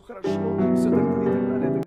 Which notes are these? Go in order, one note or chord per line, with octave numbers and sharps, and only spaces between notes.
G2 E3 G3
B2 F#3 B3 E4
F#2 C#3 G3 A#3
B2 G3 B3
C#3 E3 G3